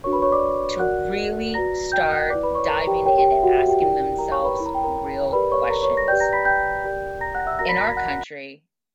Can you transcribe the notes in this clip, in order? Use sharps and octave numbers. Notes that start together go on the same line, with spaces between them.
D4 F#4 A#4 C#5 C#6
B4 B5
C#5 C#6
D5 D6
F#4 A#4 D5 F#5 F#6
F#4 B4 D5 A#5 A#6
G5 G6
F#5 F#6
E4 B4 D5 D6
B4 B5
C#5 C#6
A#4 A#5
G4 G5
G4 A#4 C#5 G5
G4 G5
E5
F#4 F#5
E5
G4 G5
E4 G4 A#4 D5 G5
A#4 A#5
C#5 C#6
B4 B5
E4 A#4 C#5 B5
A#5
G5
A#4 A#5
G4 A#4 B4 D5 B5
C#5 C#6
A#4 A#5
C#5 C#6
A#6
G4 B4 D5 G5 G6
A#5 A#6
B5 B6
G5 G6
G4 A#4 D5
A#5 A#6
F#5 F#6
E5 E6
F#4 A#4 D5 A#5 A#6
B5 B6
A#5 A#6
F#5 F#6